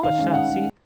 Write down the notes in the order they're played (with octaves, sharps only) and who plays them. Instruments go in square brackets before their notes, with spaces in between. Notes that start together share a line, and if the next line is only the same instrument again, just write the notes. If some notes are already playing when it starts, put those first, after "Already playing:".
[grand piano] D#3 F5
G#3 C#4
D#3 F#5
G#3 C#4